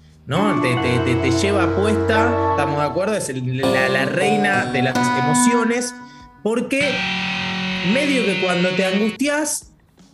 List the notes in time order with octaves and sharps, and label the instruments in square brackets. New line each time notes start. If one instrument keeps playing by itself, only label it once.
[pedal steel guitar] F3 F#4 D6 [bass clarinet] D4 [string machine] E4
[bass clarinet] F#2 [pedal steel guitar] C5 F#5
[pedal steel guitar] D5 A5 C#6
[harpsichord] C3 F3 G3
D3
B2
[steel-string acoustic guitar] B3
[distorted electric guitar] F#3 G5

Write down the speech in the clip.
¿no? Te, te- te- te lleva puesta, ¿estamos de acuerdo? Es la, la reina de las emociones, porque medio que cuando te angustias,